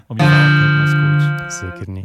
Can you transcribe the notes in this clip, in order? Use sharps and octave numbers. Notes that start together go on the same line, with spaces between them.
D3 F3